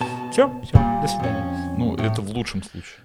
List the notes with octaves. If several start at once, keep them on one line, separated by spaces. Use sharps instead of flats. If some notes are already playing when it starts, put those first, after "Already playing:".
B2 A5
A#2 G3
F2 C#4
A2